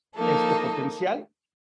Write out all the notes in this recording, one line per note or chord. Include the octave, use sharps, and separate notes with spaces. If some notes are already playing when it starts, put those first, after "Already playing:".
F3 A#3 D#4 A4